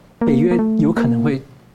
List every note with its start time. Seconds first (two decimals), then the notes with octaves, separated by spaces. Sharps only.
0.21 A#3
0.51 A#3
0.59 A3
0.97 A#3